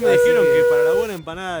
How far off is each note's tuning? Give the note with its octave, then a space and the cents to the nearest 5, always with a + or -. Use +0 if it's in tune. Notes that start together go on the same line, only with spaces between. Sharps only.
B4 -30